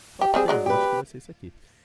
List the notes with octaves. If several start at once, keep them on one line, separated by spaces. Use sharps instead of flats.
G4
G3 C4 G#4
F#3 G#3 D5
G4 B4